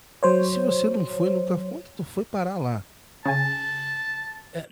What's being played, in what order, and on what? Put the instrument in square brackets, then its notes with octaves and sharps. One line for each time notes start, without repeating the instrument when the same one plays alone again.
[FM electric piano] F#3 C5 C#5
[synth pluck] C#3 G#5 [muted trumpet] A5